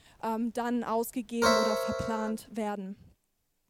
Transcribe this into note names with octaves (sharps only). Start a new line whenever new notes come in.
A#4 C5 C#5 E5